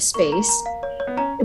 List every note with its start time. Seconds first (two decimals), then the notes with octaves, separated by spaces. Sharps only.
0.14 A#3 C#6
0.32 A#5
0.49 A#5
0.66 F5
0.83 C#5
1.00 C#5
1.07 B3
1.17 C#4 A#5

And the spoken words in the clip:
space, it